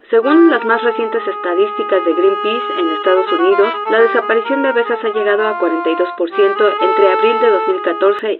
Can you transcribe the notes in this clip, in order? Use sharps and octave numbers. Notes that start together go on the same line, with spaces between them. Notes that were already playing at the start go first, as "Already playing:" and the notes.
G4
A#4
A4
G#4
G#4
G#4
A4
G#4
F#4
F4
E4
G#4
A4
G4
G#4
A#4
G#4
A4
G#4
F#4
F#4
F4
G4
G#4
A4
G#4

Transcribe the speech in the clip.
Según las más recientes estadísticas de Greenpeace en Estados Unidos, la desaparición de abejas ha llegado a 42% entre abril de 2014